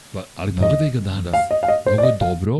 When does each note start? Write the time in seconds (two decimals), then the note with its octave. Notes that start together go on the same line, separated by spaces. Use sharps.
0.62 D#5
1.33 F5
1.51 D#5
1.63 F5
1.68 D#5
1.86 C5
1.98 D5
2.03 D#5
2.21 F5